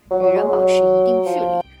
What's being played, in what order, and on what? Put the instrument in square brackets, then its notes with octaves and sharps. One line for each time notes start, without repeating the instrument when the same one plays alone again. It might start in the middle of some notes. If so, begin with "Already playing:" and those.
[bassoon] F#3
F#3
G#3
F#3
F3